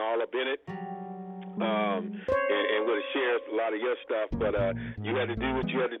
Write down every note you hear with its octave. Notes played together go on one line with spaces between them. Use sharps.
F#3 G3
G#3
C5 C#5
D#1 C#2 F#2 A#3
A1 A#2 A#3
G#2
A#1 A3
E3 G3 G#3 B3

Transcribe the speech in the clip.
all up in it, um, and, and would have shared a lot of your stuff. But uh, you had to do what you had to